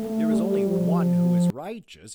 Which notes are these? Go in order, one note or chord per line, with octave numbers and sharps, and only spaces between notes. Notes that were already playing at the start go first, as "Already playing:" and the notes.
Already playing: A3
G3
F3